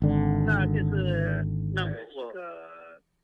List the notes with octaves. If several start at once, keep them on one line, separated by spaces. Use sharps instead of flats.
G#1 D3